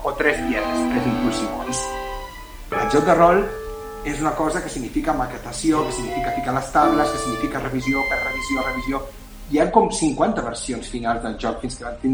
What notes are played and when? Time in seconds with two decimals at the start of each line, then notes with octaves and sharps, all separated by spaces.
0.14 B3 E4 G5
0.57 D#5 G#5 C6
0.91 D3 C#5 E5
1.60 G4 C5 B5
2.72 A4 D5 G#5
5.72 C3 F#4 B4 E5 A#5 B5
6.07 F5
6.81 A2 D5
7.83 C6